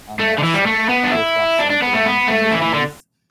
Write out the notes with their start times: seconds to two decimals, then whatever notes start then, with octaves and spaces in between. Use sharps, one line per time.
0.19 A3
0.38 D3
0.43 E3
0.54 G3
0.66 A3
0.89 B3
1.03 D4
1.12 E4
1.59 D4
1.70 D4
1.82 B3
1.93 A3
2.05 B3
2.28 A3
2.51 E3
2.62 E3
2.74 D3